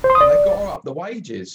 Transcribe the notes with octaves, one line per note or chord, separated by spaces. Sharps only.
C5
C6
D#6
D5